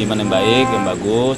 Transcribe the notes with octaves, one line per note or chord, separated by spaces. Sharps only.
C4